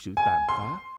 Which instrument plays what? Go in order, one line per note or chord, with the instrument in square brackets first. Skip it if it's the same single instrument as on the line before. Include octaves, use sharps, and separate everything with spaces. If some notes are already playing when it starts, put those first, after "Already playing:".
[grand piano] G#5
C6